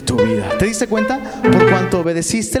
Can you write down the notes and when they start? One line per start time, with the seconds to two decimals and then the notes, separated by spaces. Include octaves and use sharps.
0.18 B4
0.50 D5
0.97 C5
1.43 B2 G3 B3 A4
1.60 A4
1.67 G4